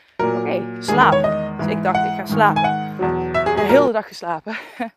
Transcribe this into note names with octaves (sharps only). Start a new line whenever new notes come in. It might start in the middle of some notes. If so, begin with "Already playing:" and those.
A#2 F#3 A#4
E2 D#3 G#3 G#4
A#4
C#5
D#5
G#2 E3 G#3
F#5
G#2 D#3 G#3
G#5
F#5
E2 B2 F#3
E5
G#4
G#4
A#2 F#3 A#4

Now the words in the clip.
Oké, slaap. Dus ik dacht, ik ga slapen. Uh, heel de dag geslapen.